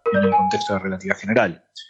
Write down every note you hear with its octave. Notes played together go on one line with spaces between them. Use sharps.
A#4
D5
A#4
G#5